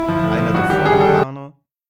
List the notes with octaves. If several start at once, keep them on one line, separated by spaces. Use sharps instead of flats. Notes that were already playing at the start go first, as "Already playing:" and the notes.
Already playing: E4
F3
A2
F3
G2 F#4
D#3 G3 G4
G2 G#4
D#3 G3 A4